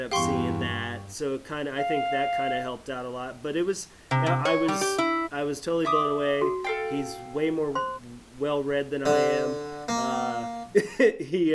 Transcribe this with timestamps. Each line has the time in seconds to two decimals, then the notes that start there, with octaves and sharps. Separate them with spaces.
0.11 E2 G2 G4 F5 G5 C6 C#6
1.78 F5
4.11 C3
4.26 C3
4.45 C#5
4.68 G3
4.81 G4
4.98 E4
5.85 E5 D6 D#6
6.41 F#4
6.64 A4 F5 G5
7.75 C5 C6
9.06 D3
9.88 A#3